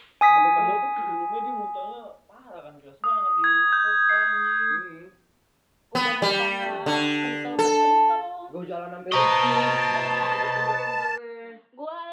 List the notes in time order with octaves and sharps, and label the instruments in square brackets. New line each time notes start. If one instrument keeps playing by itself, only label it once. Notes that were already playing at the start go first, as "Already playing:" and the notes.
[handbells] G#5 D#6 B6
[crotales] D#6
G#6
G6
C7
[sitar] B3
G3
D3
A4
[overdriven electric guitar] B4 D#5 [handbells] C5 A#5 C#6 [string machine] A5